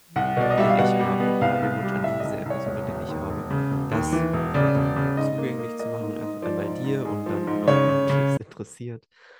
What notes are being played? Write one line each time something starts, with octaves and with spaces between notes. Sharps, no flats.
C2 F#5
B2 D5
D#5
G3 E5
F5
B2 F#5
G3
B3
C2 F5
C2
G3
C2 E5
C2 D#5
C2 C#5
E1 C#5
E1
D#2
E1
C#3
E1
D#2
E3
E1
C#3 D5
E1
C#3
G#2 D#5
A#3
A#3
A#3 D#5
G#2
G#2
F3 D5
G#2
G#2
G#2 G#4
F3
G#2
C#3 C#5
C#3
C#3